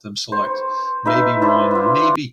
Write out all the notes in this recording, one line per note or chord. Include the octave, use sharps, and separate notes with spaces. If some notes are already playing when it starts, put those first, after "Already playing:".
C5 C#6
D#4 B4 E5
D4 E4 C5
E4 F4